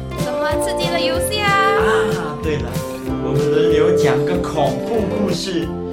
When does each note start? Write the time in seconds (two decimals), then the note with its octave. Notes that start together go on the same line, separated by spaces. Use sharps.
0.11 F4
0.18 D4
0.81 C4
1.13 G3
1.43 D3
2.05 A#2
2.68 C3
3.10 D3
4.55 G3
4.86 A#3
4.94 G3
5.01 A#3
5.11 C4
5.16 A#3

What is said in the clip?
什么刺激的游戏啊？啊，对了，我们轮流讲个恐怖故事，